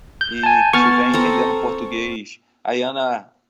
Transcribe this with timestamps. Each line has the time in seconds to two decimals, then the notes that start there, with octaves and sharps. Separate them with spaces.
0.21 G6
0.43 G#5 A5
0.73 B3 C#6 F6 A6
1.13 C4 A4 A#5